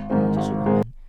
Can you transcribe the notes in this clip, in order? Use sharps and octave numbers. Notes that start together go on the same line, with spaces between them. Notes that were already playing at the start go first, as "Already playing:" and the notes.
Already playing: G#1
G#2 D#3 G#3 C4
G#1
D#3 G#3 C4